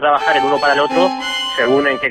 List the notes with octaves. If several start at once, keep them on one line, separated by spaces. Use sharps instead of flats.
A4 G5
A5
C4 G#5
C6 F#6
D5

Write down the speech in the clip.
trabajar el uno para el otro según en qué